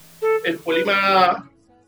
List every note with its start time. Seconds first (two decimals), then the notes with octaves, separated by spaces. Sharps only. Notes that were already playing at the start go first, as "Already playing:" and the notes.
0.22 A4
0.69 B4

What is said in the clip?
el Polima